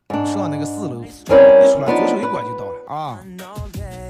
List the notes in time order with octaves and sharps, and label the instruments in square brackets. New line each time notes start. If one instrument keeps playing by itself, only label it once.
[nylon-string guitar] G#2 D4
G3 C4 C#4 E4 A#4 D5
F3 B3 D4 D#4
B4